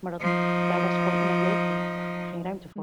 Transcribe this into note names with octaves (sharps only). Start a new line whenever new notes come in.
F3 D#4